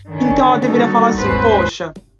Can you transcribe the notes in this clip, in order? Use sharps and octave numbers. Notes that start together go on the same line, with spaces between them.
D3 D#3 C#4 D4
G3 B3 D#4 F#4 A4
D#2 G#2 C4 C#4 B4 C5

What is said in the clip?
Então ela deveria falar assim: poxa,